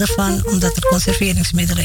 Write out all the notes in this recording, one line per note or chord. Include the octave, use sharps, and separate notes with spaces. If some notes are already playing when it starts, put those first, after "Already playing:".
A#4
F4
A#4
A#4
C5
A#4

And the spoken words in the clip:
ervan omdat er conserveringsmiddelen